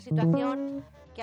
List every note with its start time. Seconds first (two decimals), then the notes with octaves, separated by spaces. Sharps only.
0.11 D#3
0.22 E3
0.34 C#4